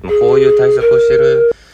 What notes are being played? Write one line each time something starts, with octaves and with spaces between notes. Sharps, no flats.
G#4
A#4